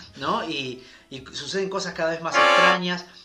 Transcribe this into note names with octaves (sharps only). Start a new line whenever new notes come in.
C4 C#4 F4 A4 C#5 D5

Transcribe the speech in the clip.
¿no? Y, y suceden cosas cada vez más extrañas,